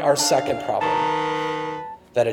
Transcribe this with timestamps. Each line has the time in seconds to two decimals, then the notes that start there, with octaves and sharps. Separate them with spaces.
0.19 D4 F5
0.81 D#3 F#3 B4 A5 A#5